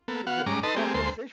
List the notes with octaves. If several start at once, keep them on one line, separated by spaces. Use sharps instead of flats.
A#3 B3 A4
B3 F#4 F5 F#5
G#2 G3 G#3 C#4 A#5 D6
D#4 A4 B4 D#5 A5 C6
A3 A#3 C4 G4 G#4
D2 G#3 A#3 A4 C5 C6